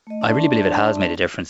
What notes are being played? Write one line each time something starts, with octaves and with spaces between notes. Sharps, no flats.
A3 D#5
D4 D5 E5 A5 C6 C#6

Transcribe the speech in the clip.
I really believe it has made a difference.